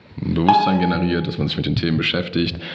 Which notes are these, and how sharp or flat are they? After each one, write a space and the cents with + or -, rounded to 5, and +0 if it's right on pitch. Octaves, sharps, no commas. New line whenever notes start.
G#5 +20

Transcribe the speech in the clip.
ein Bewusstsein generiert, dass man sich mit den Themen beschäftigt.